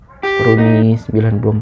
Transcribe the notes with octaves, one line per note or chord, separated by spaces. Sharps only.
G4
D#4